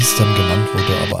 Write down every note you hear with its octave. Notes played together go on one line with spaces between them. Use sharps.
G#3 E4 G4 D#5 D6
G#3 A#4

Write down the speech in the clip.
es dann genannt wurde, aber